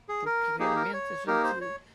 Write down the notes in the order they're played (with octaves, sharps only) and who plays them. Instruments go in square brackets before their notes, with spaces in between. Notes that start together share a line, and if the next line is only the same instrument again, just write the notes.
[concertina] G#4
A#4
A#3 D#4 G4 G#4
A#4
C#5
A#3 D#4 G4 A#4
C5
C#5